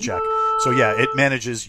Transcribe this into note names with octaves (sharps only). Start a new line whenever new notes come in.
A4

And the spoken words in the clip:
check. So yeah, it manages.